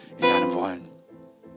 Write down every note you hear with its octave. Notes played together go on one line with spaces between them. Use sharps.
F3 C4 F4 B4